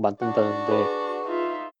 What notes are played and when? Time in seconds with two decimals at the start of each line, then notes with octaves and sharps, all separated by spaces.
0.22 D4 F#4 D5 F#5
0.68 G#4 B4
1.26 D#4 F4 E5